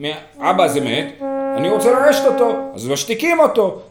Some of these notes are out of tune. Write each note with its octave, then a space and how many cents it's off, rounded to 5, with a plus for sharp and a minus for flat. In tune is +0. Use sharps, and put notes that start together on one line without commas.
C#4 +15
C#4 -35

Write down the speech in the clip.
אבא זה מת, אני רוצה לרשת אותו, אז משתיקים אותו.